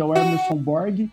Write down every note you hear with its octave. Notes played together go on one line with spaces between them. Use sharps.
F#4